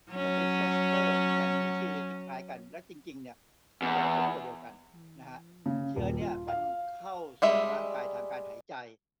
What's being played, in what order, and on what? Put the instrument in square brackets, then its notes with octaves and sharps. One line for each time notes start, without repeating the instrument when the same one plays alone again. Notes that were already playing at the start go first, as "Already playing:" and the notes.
[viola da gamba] F#3 C#4
[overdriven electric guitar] E2
[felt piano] C#3
D#1
F4
F5
[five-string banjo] G3 G#3 E5